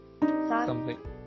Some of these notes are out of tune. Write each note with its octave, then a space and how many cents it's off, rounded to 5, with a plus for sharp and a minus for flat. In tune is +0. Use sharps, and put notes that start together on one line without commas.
C4 +10 D#4 +0 D5 +0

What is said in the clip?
沙 something